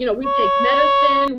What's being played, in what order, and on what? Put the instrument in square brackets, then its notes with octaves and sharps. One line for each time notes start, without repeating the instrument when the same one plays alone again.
[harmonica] C#5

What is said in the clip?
You know, we take medicine.